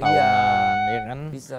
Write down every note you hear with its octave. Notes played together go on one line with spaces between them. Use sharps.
F#5